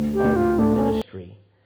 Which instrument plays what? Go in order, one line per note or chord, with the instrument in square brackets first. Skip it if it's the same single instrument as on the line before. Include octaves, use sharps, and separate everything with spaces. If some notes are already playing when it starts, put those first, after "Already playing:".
Already playing: [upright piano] D2
[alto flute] G4
[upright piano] D2
[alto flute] F4
[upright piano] A3 [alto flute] D4
[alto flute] C#4